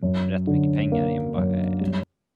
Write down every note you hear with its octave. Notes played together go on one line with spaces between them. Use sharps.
F#2
D3
A#3
F#2
G3